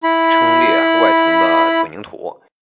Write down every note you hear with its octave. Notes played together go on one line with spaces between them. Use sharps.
E4 B5